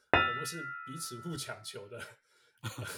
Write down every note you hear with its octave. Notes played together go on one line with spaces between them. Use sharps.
E6 F6 A6 B6 D#7 F7